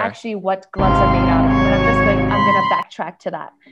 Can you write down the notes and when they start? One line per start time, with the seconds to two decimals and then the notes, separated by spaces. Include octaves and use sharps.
0.79 G#1 G#2 C3 F5 C6
1.48 F#3 C#5
2.29 B5 C6